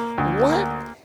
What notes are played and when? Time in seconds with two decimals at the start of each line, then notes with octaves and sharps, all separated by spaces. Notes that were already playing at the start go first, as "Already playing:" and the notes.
Already playing: A#3
0.18 D2
0.49 A#3